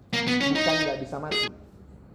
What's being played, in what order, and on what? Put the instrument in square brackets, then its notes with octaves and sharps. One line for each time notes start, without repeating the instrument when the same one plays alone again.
[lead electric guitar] A#3
B3
C#4
D#4
G#4